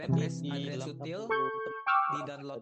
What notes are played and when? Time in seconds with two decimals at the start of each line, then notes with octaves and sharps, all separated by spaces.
0.09 C3 E3
1.29 A4 C#6 G6
1.86 G5 C#6 D6 E6 F6